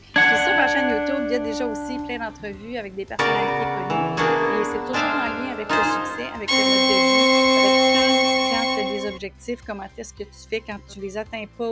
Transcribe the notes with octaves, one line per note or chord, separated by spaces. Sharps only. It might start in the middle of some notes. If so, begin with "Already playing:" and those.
D4 F#5 G#6
C#3 B3 F#4 A#4 B4 D5
E3
A#3 B3 D4 F#4 G#4
G#3 D4 C5 E5 F5
D#4 F4 G#4 C5
C4 C#6